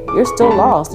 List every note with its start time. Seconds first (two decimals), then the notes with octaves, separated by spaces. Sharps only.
0.08 D6
0.25 C#6
0.41 F#2 D3 G#3 D4 B5
0.51 A5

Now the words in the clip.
You're still lost.